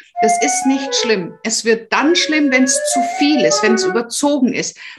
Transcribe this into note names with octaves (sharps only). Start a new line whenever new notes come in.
F5
F#5
G#5
C#5
B4
A4
C#5
C#5
C#5
D5
F5
F#5
D5
G#4
F#4
F#4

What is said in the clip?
das ist nicht schlimm. Es wird dann schlimm, wenn es zu viel ist, wenn es überzogen ist.